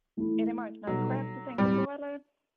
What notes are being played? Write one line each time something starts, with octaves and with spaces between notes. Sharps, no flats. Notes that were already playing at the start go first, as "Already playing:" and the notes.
E3 A3 E4
B2 F#3 G3 D#4 A4
A2 F#3 G3 C4